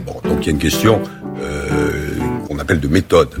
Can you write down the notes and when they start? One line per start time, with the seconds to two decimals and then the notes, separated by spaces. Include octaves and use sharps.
0.25 C#3 E3 F#3 G3 A3
0.73 E3 G3
1.22 C#3 G3 D4 F#4
1.71 D3 F#3
2.20 G2 B2 E3 A3 D4